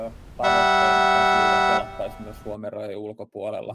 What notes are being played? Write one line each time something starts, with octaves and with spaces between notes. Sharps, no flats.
G3 E5 F#5